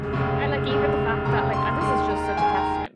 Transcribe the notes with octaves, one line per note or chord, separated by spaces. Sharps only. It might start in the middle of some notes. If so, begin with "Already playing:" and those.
Already playing: F1 D#2 C#3 G#3
F1 D#2 C#3 G#3
F1 D#2 C#3 G#3
F1 D#2 C#3 G#3 A#5
C6
D#2 D#3 G#3 C6
A#5
G5
D#2 D#3 G#3 G#5
A#5